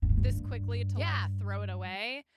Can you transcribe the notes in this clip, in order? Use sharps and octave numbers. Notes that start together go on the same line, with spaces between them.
G2
G#2
G2